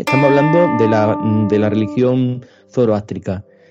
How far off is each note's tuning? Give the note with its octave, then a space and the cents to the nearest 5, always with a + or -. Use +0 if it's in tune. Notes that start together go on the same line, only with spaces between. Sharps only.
D4 +15